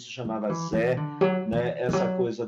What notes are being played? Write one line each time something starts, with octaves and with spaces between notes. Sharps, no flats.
G3
E3
E3
D3
F#3
E3
E3
F#3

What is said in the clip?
se chamava Zé, né, essa coisa